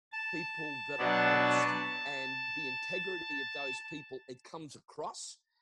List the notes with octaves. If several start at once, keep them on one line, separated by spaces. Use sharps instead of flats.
A5
B2 F#3 B3 D4